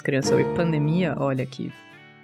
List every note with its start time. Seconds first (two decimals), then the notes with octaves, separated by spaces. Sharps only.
0.23 D2 F4 A#4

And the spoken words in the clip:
crianças sobre pandemia. Olha que